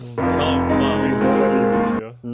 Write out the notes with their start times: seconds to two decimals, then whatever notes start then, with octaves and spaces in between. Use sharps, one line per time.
0.18 F1 F2 C3 F3
0.69 C3 G#3 D#4
1.21 D#3 G#3 C4 F4
1.72 D#2 D#3 C4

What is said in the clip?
Oh, wow. Bilda religion, ja.